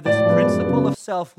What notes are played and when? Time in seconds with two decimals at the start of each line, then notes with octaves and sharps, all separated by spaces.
0.05 A2 D5
0.25 F3 G#3 B3
0.45 F#2
0.64 C#3 F#3 B3